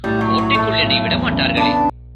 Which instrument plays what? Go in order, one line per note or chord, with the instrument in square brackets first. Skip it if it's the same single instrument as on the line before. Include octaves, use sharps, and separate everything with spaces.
[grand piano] A2 [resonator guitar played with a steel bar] G3
[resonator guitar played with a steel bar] F#3
[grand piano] A2
[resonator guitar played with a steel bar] F#3
[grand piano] A2 [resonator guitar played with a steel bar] A3
[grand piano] B1
E2
C#3
[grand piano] B3 [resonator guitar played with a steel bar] D4